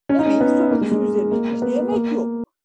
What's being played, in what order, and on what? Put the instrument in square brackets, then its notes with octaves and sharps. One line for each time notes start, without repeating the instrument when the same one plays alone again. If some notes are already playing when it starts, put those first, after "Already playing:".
[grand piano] C#4
D#4
C#4
B3
A#3
G#3
G#3
A#3
B3
A#3